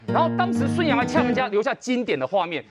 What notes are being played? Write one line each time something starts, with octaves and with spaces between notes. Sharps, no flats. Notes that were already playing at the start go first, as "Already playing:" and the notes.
A#2 A#3
G#2 D#3
C#4
E2 D#3 B3
B3
G#3